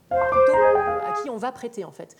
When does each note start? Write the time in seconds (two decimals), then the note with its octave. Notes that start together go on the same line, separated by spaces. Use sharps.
0.11 C5 F5
0.21 C6
0.32 C5 D6
0.53 G#4 A#5
0.64 D#5
0.75 G#4 G5
0.87 F5
0.98 G#4